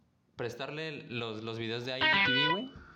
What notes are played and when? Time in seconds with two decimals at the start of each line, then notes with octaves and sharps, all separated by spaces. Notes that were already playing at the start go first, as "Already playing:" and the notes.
2.03 D#4
2.14 G3
2.25 B4